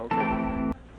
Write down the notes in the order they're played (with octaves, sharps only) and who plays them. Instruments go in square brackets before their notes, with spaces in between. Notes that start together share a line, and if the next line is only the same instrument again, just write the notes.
[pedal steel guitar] E3 A3 C4 A4 A5
G4 G5